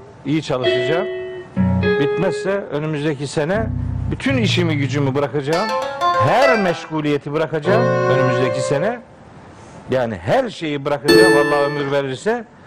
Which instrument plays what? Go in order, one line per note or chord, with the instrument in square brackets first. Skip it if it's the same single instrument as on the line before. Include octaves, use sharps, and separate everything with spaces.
[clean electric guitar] F#4 E5
B1 F#2
G#4
[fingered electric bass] F#1 B1 B3 C#4
A#2 D#3 F3
[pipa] A4
C4
C#4
F4
C5
G3
E5
G5
E3
[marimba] B2 F3 A#3 [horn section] C4 F#4 [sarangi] C5 [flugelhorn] D5
[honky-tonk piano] E3 [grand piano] A4 [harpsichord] A5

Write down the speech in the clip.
iyi çalışacağım. Bitmezse önümüzdeki sene bütün işimi gücümü bırakacağım. Her meşguliyeti bırakacağım önümüzdeki sene. Yani her şeyi bırakacağım. Allah ömür verirse